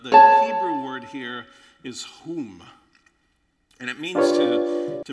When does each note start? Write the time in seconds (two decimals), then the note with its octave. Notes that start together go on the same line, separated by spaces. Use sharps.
0.12 C#5 A5
4.15 D4 F4 G4 B4 C#5 D5